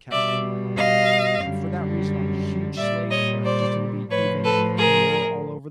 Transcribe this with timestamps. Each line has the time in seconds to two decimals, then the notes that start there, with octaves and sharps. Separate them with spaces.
0.10 B2 G3 D5 E5
0.77 D#5 F5
1.44 F#2 D3 G3
2.77 A#2 G3 D5 E5
3.10 C#5 D#5
3.44 C5 D5
4.10 A2 F3 B4 C#5
4.43 A4 B4
4.77 G#4 A#4